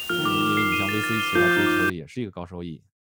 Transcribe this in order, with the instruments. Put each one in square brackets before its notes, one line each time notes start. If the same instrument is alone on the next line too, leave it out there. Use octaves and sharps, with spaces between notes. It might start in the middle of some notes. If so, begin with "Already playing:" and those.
Already playing: [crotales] F7
[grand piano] F3 [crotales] F6
[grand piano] D#3
[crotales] D6
[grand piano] D#3
[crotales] D6
C7
D#7
A6
A6
G7
[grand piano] F3 [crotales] G6
[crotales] D6
[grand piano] D#4
[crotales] D6